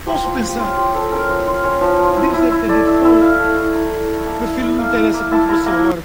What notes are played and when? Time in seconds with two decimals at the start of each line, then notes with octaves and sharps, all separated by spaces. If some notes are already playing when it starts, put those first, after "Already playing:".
0.06 F3 G4
0.24 F3
0.42 F4
0.48 G4
0.59 C#4 F4
0.77 F4 G4
0.94 F3 A4
1.11 C#4 A#4
1.29 F3
1.47 F4
1.64 C#4 C#5
1.81 F3
1.99 F3
2.17 E4
2.34 E4
2.51 E4
2.69 A3 D5
2.86 E4 E5
3.05 E4 E5
3.21 E4 F5
3.39 A3
3.57 E4
3.74 E4 A#5
3.92 A3
4.09 A3
4.26 A#3 A5
4.45 E4
4.62 E4
4.78 A#3 F5
4.96 E4
5.14 A#3
5.31 E4 A5
5.49 E4 A#5
5.66 A#3 A#5